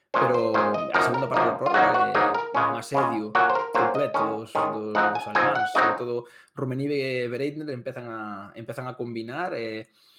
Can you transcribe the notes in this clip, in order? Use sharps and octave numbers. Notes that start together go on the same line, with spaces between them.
A#2 G#3 C#4 C5
C5
A#2 G#3 C#4 C5
D#5
F#2 F3 A#3 D#4 A#4
A#4
F#2 F3 A#3 D#4
F4
G#2 F#3 A#3 D#4 F#4
F#4
G#2 F#3 A#3 D#4 G#4
A#4
C#3 G#3 C#4
C#3 G#3 C#4
A#2 F#3 A#3 F#4
C5
A#4
A#2 F#3 A#3 C5
D#5
D#3 G#3 C#4
D#3 G#3 C#4
G#2 F3 C4 D#4 F#5
G#5
G#2 F3 C4 D#4 G#5
F#5
C#3 F#3 C4 D#4 D#5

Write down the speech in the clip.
pero a segunda parte da prórroga é un asedio completo dos, dos, dos alemáns, sobre todo Rummenigge e Bereitner empezan a empezan a combinar e eh,